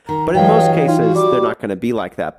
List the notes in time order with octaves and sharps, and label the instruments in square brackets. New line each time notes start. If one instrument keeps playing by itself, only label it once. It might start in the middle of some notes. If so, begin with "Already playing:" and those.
[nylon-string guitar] D#3 [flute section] A#5
[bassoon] G2 [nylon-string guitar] E3 F#3 [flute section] C#5 D#5 F5 [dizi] G5
[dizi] D#4 [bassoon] F4
[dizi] F#4
[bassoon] G3 [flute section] D6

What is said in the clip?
But in most cases, they're not going to be like that.